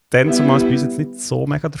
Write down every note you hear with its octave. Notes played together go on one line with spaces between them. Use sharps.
G3 B3 E4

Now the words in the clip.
dann zumal bei uns jetzt nicht so mega der